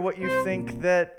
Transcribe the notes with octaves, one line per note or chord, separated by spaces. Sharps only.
C2 C5
A#2 A#3